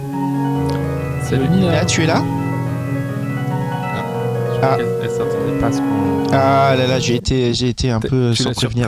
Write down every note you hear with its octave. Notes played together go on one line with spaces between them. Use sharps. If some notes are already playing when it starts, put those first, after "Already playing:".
Already playing: C#3 G#5
F#3 A#5
A#5
A#3 G#5
F#5
E2 B4
C#5
E2
D#5
B2 E5
E5
B2
F#5
E3 F#5
F#5
G#2
E5
F#2 E5
G#5
E3
A#5
G#3
E5
B2
C#5
F#2 D#5
E5
C#3
C#5
G#3 D#5
E5
B3
F#5
F#3 A#5
G#5
F#3 F#5
E5
A#3 D#5
B4
B2
B4
A#2 C#5
D#5
A#2 F#5
E5
F#3
A#3
B4
C#2 C#5
D#5
C#2
E5
C#2 F#5
G#5
A#3
A#5
G#3 G#5
F#5
G#2
E5
D#3
D#3
E3